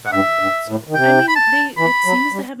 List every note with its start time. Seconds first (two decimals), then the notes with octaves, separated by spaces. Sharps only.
0.06 F#5
0.12 G2 E5
0.39 G2
0.68 A2
0.87 D#3
0.95 C3 G5
1.28 B5
1.36 A5
1.77 E3 B5
2.05 F#3
2.32 G3